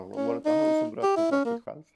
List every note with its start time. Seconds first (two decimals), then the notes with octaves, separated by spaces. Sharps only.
0.16 C#4
0.45 D#4
1.03 G4
1.17 E4
1.31 C#4
1.45 A#3